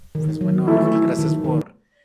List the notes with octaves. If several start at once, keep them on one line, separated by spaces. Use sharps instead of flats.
D#3
F#3
E3 A3 E4
D#3
D#3